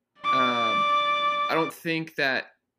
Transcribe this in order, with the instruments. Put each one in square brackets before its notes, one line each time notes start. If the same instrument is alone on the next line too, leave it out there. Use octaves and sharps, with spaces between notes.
[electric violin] D5 D6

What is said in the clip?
Um, I don't think that